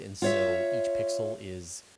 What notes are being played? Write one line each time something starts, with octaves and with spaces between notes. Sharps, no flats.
F4 C#5 E5